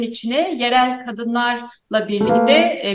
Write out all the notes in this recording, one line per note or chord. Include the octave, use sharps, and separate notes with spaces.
A3 A#3 B4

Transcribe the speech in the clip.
içine yerel kadınlarla birlikte e,